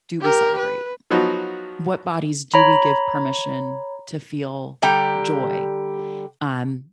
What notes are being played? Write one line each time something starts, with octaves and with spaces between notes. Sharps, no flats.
G4 A#4
B4
F3 F#3 B3 D#4 F#4
C#5 A#5 B5
D3 G3 G4 A#5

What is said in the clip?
do we celebrate what bodies do we give permission to feel joy um